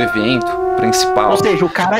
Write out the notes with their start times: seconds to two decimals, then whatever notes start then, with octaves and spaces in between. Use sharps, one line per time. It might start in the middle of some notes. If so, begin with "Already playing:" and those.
Already playing: F4
0.50 F#4
1.25 G4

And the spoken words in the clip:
evento principal. Ou seja, o cara,